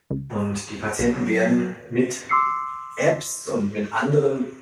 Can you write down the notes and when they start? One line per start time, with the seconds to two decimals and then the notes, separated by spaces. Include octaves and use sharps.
0.10 C#2
0.99 B1 F#3
2.29 C6 D6 E6 C7 C#7